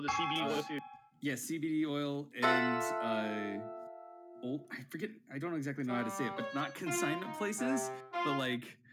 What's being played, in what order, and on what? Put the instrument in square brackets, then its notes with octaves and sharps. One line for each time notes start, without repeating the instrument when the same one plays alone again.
[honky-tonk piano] G5 G#5 C#6 E6 C7 E7
[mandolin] F4 A4 E5 F#5
[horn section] G3
C#5
F4
D#4
C3
F4